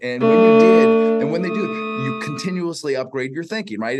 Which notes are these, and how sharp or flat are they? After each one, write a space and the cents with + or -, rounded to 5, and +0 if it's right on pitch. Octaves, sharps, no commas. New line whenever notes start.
A3 +40 D4 +0
A3 -5 D#6 +0